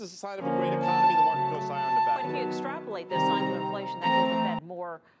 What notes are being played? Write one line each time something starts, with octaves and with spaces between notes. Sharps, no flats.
D3 F3 A#3 C#4
A5
C#3 F#3 A3
A5
D#3 F#3 B3
C3 D#3 G3 C4 A#5
E3 A3 C4 A#5